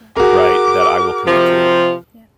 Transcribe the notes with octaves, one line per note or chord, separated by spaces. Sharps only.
F#4 G#4 A#4 D6
C3 F3